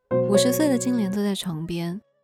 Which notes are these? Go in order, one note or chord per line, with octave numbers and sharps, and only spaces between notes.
B2 F#3 C5
C#5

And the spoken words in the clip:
五十岁的金莲坐在床边，